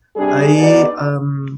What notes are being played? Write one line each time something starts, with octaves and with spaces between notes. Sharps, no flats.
C3 G3 D4 G#4
B2 B3 D#4 D5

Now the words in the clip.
hay